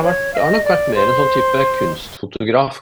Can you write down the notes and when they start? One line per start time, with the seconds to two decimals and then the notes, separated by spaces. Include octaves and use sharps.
0.02 C#5
0.33 F5
0.37 D#5
0.64 D5
0.94 C5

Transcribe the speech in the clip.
har, vært, jeg har nok vært mer en sånn type kunstfotograf,